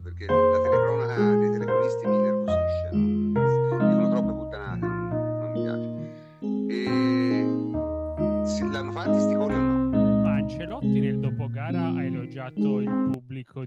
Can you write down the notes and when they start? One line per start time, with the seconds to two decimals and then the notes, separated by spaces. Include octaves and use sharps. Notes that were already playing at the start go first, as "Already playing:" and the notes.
Already playing: F2
0.29 D#3 A#3 G#4 C5
0.65 C5
0.73 A#2 A#4
1.16 G#3 F4 G#4
1.60 A#2 A#4
1.68 C5
1.74 A#4
2.04 G#3 F4 C5
2.48 F2 D#5
2.92 D#3 G#3 F4
3.35 C3 A#4
3.71 F4
3.80 F3 G#3 C4 D#4
4.23 C2 D#4
4.67 A#2 F3
4.82 F4
5.11 A#2 D#4
5.55 A#3 F4
5.98 D#3
6.42 G#3 C4 G#4
6.86 A#2 C4
7.31 A#3 D#4 G#4
7.74 D#2 D#4
8.17 D#3 G#3 D#4 F4
8.61 G#2 F4
9.05 G#3 C4 D#4 G#4
9.49 C2 C4
9.93 A#2 G#3 C4 D#4
10.37 C2 D#4
10.81 C3 G#3 C4 G#4
11.24 A#2
11.68 F3 C4 F4
12.13 D#3
12.57 G#3 D#4 G#4
12.87 C4